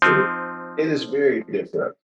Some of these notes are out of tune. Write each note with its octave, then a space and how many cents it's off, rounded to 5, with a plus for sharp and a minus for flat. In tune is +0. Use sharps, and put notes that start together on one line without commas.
F3 +0 C4 -15 D#4 +0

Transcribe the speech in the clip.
to you. It is very different.